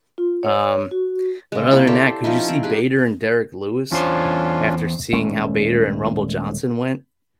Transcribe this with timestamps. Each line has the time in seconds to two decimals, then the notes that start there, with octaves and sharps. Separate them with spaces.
0.18 F4
0.43 C#5
0.91 F#4
1.52 C#3 G#3
1.71 A#3 E4 C#5
1.87 G4 A4 C5 D5
2.24 F3 C#4 D#4 E4
2.48 C4
2.63 G4 G#4 B4
3.92 E2 C#4 D4 F4 C5
5.13 D#1 G#3 A3 C#4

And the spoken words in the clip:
Um, but other than that, could you see Bader and Derrick Lewis after seeing how Bader and Rumble Johnson went